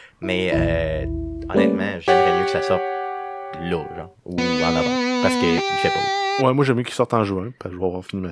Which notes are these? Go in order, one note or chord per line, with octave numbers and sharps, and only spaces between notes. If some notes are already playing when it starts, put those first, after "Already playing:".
E4
A1 D#2 E4
G3 A3 A#3 C#4 B4 D5
G4 C#5 F#5
B3
G4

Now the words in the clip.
Mais euh, honnêtement, j'aimerais mieux que ça sorte là, genre, ou en novembre. Parce qu'il fait pas. Ouais, moi, j'aime mieux qu'il sorte en juin, parce que je vais avoir fini ma